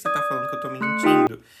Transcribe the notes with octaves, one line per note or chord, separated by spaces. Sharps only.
D5 D#6 G#6
A3 C6 F#6 C#7
D#4 F4 G4 G5 D#6